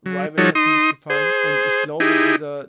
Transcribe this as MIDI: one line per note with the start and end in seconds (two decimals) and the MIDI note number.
0.06 0.26 54
0.38 0.50 53
0.38 0.50 55
0.38 0.50 63
0.38 0.50 66
0.38 0.50 69
0.38 0.50 73
0.55 0.91 63
0.55 0.91 84
0.55 0.91 87
1.10 1.84 68
1.10 1.84 72
2.00 2.36 63
2.00 2.36 64
2.00 2.36 67
2.00 2.36 68